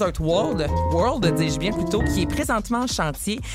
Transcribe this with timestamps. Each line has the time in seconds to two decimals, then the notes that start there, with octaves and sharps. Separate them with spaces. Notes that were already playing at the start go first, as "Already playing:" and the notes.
0.33 D#3 G#4 B4
0.66 E2 C5 A#5
1.22 D#3 C4 D#4 A4
1.68 F3 E4
2.00 F#1 C#2 D4 A#6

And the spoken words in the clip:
World, World, dis-je bien plutôt, qui est présentement en chantier.